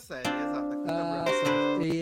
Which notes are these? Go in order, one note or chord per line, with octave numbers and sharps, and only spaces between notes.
C4 D4 F4
F#4 G4 A#4 C5
D3 D4 B4